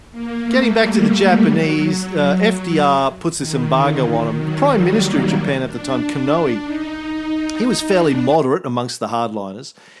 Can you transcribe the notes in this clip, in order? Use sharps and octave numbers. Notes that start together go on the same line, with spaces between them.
A#3
A3
G3
F#3
D#3
D3
D#3
F#3
G3
A#3
D4
D4
D4
D#4
D4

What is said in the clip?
getting back to the Japanese, uh, FDR puts this embargo on them. The Prime Minister of Japan at the time, Konoe, he was fairly moderate amongst the hardliners.